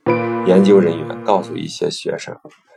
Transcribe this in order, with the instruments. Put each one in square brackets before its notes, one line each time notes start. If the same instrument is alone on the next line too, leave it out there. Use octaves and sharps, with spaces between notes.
[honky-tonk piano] A#2 B4 D7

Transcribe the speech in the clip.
研究人员告诉一些学生。